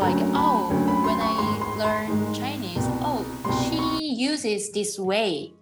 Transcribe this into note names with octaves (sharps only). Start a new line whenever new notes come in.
D2 D3 F#3 A#3 C#4 A#5
B5
D2 D3 F#3 A#3 C#4
B5
C6
C#6
G#2 D#3 G#3 C6
C6
C6
G#2 D#3 G#3
C2 B2 G3
C2 B2 G3 C6
C#6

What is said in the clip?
like, oh, when I learn Chinese, oh, she uses this way.